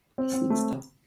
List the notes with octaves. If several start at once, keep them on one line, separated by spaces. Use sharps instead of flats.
C4
C4
A3